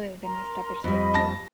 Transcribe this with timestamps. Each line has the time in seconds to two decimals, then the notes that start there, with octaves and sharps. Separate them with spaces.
0.24 A#4 A#5 C6
0.84 F2 G3 D#5 B5
1.14 A5 A#6